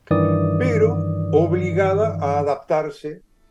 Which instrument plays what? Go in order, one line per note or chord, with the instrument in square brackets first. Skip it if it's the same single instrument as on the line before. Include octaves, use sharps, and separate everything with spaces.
[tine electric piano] G2 D#3 E3 D5 D#6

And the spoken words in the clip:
pero obligada a adaptarse